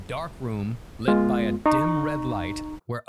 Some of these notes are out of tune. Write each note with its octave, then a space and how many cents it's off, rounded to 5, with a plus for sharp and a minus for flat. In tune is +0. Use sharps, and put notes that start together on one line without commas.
G#3 +0 B3 -35 F4 +5
D#4 -30 A#5 +0 C#6 +0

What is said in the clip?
dark room lit by a dim red light where